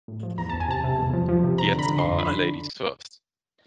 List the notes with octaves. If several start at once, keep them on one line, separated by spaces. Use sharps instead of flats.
A2
F3
E2 A#5
E2 A5
G#5
C3 A5
C3
E2
F3
F3
C3
F2 A#5
D3
B5
D3
C6
F2
F2 B5
D3